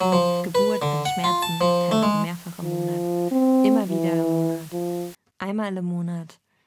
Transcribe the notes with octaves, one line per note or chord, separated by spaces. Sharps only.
F#3
F3
B4
D3
F#5
F4
A5
F3
A3
G#3
F3
C4
E3
F3